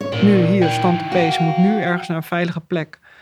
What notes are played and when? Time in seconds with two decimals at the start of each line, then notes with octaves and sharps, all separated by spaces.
0.01 C#5
0.12 A#2 D#3 C4
0.62 D#3 E3 G5
1.12 F#4 F5 A#5